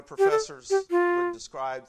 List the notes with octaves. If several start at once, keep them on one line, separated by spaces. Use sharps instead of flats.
G4
A4
G4
F4